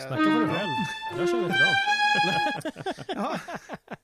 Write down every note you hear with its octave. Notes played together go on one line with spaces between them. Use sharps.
D#4
A5
F4
G5
G#5